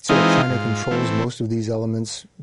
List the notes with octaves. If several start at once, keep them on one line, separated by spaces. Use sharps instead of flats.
E3 G#3 C4 D#4 F4
G#2
E3 A3 C4